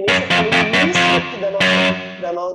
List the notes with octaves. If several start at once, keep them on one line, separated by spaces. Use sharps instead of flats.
F#2
F2
F2
F#2
F2
F#2